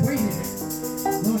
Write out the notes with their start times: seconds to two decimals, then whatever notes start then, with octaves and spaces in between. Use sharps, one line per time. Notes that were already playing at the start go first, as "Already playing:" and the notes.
Already playing: C4
0.16 G2
0.38 B3
0.61 D#3
0.83 B3
1.05 D#3 G4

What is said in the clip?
waiting. Lord